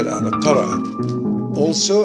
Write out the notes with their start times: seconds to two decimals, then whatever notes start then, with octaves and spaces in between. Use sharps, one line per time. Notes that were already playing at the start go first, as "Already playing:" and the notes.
Already playing: D#3 B3 E6
0.13 D#6
0.19 A2
0.33 D6
0.45 F#3
0.53 C#6
0.72 C4 D6
0.98 B2
1.25 G#3
1.51 G3